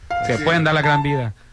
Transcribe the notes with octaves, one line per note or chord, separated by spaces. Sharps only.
F5
A5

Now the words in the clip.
Pues se sí. pueden dar la gran vida.